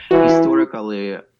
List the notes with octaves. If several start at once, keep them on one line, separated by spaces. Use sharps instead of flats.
E3 F#4
E4